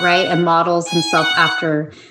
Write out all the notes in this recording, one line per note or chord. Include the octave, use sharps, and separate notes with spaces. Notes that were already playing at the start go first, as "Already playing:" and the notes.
Already playing: F#5
G#5
F#5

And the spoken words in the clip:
right and models himself after